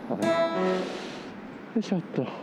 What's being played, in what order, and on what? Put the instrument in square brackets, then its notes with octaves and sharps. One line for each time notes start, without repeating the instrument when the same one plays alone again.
[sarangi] E3 [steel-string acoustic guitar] E4
[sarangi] F#3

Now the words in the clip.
はい、よいしょっと。